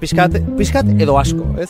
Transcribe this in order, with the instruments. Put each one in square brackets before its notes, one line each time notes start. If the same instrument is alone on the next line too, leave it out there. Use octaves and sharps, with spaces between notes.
[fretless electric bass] E3
E2
C4
D#2
G#2
B1
E3
C#2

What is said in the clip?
pizkat, pizkat edo asko, ez,